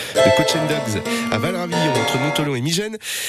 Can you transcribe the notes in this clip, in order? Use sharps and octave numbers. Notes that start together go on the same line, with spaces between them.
A4 C5 C#5 E5 A5
F2 A#2
A3
A#3
F2 B3 A4 A#5
E2 C#4 F5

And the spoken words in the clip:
de Coach Dogs à Valravillon entre Montolon et Migène.